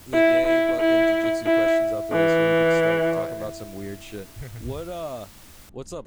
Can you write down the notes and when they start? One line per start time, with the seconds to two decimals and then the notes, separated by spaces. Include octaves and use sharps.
0.14 E4
0.46 E4
0.80 E4
1.46 E4
2.13 E3